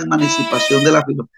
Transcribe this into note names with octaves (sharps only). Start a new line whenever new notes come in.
E4
D#5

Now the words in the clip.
emancipación de la,